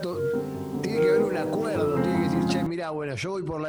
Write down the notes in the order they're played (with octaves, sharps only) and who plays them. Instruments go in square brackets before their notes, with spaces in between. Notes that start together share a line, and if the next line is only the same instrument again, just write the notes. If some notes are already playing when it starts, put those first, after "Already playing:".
[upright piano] F#2 [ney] A#4
[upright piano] D3 G3 C4
F#2
D3 G3 C4
[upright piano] D#3 [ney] A#4
[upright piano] B3
G3
D#3
G3 B3
[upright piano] F2 [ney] A4
[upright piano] C#3 F3 G#3 C4
F2
C#3 F3 G#3 C4